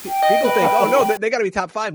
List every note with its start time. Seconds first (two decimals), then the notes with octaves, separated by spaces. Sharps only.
0.07 G5
0.22 D#5
0.45 B4